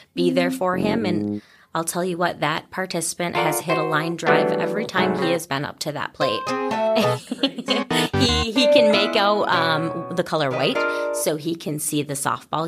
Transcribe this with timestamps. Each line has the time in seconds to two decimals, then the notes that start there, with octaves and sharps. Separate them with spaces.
0.16 C4
0.72 F#1
1.00 G#2
3.35 F4 A4 A#4 D5 F#5
3.69 F#4 C5
4.27 E3 F#3 G3 A3 B3 D4
4.96 C2 G#2 F#3 A3
5.19 C#3 C4
6.21 C5
6.47 C4 G#4
6.71 A3 F#4 E5
7.02 B2 G#3 B3 A4
7.68 G#3 C4 C#5
7.91 E3 B3 D#4 A4 A#4 F#5
8.14 G2 D3 B3 G4
8.28 D#2 F#5 C6
8.55 D4 C5
8.92 G#3 B3 E4 F4
9.52 B2 B3 C#4 F#4 C#5 G5
10.51 D#3 A#4 B4 D#5
10.75 D4 F4 G#4 A#4 D#5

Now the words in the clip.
be there for him. And I'll tell you what, that participant has hit a line drive every time he has been up to that plate. he he can make out um, the color white, so he can see the softball.